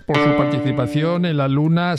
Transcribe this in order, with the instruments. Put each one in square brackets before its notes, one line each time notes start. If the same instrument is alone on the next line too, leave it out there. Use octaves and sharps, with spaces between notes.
[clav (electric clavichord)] D3